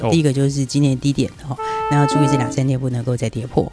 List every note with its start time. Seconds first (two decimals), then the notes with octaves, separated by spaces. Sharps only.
1.59 A4
2.11 C#4 D#4